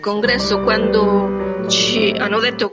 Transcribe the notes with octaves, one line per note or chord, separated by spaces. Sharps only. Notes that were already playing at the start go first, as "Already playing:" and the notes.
C2 C5
D5
G3
D5
B3
C5
C2 B4
G3
G3
F#3 B4
A2
D5
A2
C4 E5